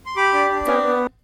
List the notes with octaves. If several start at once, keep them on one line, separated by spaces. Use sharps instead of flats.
C6
G4 B5 D6
D4
D4
B3
B3